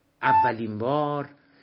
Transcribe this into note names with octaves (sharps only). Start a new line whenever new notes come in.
A5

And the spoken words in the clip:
اولین بار